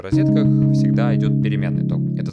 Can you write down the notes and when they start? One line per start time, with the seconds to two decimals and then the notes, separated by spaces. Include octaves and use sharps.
0.12 C#3 D#4
0.28 G#3
0.45 C#3
0.62 C#3
0.78 G#3
0.94 C#3
1.11 C#3
1.26 C#3
1.43 C#3
1.59 C#3
1.75 F3
1.92 C#3
2.07 C#3